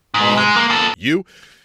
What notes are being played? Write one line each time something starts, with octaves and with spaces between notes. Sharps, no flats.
G#2
G#3
A#3
B3 A4